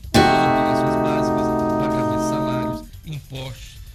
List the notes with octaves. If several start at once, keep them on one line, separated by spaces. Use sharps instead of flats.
C3 A3 D#4 F#4